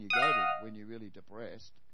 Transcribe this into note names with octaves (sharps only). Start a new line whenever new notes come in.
D#5 F5 F#5 D#6 F6